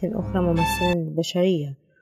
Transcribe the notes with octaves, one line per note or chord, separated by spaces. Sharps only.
C2 G#2
A5